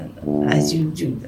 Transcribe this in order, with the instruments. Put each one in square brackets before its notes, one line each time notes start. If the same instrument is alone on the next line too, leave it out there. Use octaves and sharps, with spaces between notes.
[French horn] D2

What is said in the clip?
哎，就就